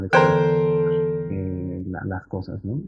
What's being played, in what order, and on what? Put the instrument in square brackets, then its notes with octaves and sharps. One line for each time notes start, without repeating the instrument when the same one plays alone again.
[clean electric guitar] E2 [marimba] D3 G#6 [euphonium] A4 [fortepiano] A#4 C5 G5